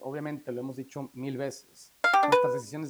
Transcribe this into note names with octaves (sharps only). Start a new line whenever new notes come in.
F5
G4
D4
B4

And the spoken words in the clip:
obviamente lo hemos dicho mil veces, nuestras decisiones